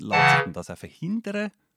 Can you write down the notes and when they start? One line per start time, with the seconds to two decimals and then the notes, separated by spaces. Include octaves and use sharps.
0.12 C#3 E3 F#5 A5